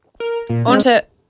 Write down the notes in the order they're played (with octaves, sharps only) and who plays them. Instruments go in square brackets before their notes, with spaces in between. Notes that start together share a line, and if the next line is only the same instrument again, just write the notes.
[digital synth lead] A#4
A#2
[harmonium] G#3 [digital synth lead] C#4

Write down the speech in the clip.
on se